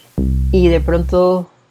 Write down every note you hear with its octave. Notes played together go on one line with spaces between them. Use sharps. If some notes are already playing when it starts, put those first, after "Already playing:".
C2